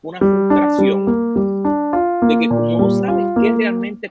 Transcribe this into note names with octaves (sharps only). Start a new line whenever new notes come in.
G3
D4
G3
A#3
G3
D4
F4
A#3
A#2
G3
F4
A#3